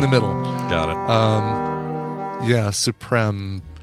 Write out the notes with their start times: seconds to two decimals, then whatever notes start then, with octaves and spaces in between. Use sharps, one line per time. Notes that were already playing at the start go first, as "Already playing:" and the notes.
Already playing: C3 F3 G3 B3
1.25 D#3 B3
1.94 G3
2.17 G3